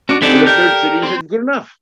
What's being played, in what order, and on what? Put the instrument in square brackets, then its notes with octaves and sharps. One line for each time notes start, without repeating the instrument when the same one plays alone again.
[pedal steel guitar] C#4 D4 D5 [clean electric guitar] F#4
[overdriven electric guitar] D3 [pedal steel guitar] C4 D#4 G#5 [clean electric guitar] G4 A4 D5
[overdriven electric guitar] A#4 [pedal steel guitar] G5 G6
[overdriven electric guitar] C4 C6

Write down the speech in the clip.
in a third city. He said, good enough.